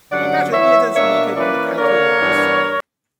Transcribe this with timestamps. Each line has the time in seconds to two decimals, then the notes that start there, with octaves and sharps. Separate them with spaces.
0.11 G2 D3 F#3 C#4 D5 F#5
0.52 E3 B3 E4 C#5 E5
0.94 B2 A#3 D4 C#5 E5
1.36 E3 A#3 C#4 E4 B4 D5
1.77 D3 A#3 D4 A#4 C#5
2.19 G2 E3 B3 D4